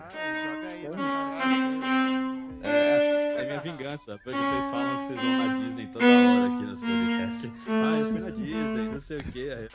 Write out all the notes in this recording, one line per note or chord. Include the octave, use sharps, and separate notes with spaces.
D#4
C#4
C4
C4
D4
C#4
C#4
C4
B3
A#3
A3
A3